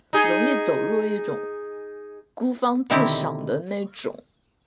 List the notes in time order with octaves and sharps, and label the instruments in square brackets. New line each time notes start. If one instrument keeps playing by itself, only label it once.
[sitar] D#4 G#4
[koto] B2 D3 D#3 C4 E4 G4